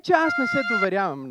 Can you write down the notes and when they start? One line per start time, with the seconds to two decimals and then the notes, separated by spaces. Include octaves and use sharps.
0.24 F5